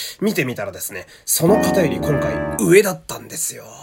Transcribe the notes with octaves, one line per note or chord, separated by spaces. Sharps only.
E2 F#3 C#4 D#5 F#5
D2 D#4 E4 D5